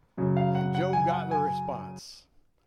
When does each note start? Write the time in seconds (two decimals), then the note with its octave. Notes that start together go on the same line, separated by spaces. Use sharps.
0.17 F#2 C#3 F#3
0.37 F5
0.55 F#5
0.75 F#5
0.93 G#5
1.12 F#5
1.31 G#5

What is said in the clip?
and Job got the response.